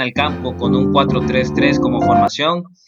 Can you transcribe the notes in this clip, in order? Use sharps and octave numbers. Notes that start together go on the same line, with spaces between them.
F2
D3 G3
D2
D3 F3 C4
G1 F5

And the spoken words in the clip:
al campo con un 4-3-3 como formación.